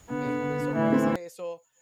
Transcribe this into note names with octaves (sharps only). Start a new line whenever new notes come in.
D3 B3
D3
D3
D3
A2 E3
C4